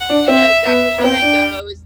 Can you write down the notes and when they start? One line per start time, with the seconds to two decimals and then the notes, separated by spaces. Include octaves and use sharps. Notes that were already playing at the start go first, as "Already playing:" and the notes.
Already playing: F#5
0.10 D4
0.28 C4 E5
0.66 B3 E5
0.98 B3
1.03 C4 G5
1.22 D4